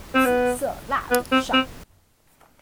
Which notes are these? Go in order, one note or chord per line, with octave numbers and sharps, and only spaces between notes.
C4
B3
B3
C4
C4